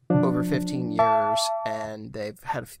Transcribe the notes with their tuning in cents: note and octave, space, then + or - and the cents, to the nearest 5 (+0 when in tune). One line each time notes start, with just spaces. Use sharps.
F3 +30 D4 +0
E5 +35 A5 +0 D6 -40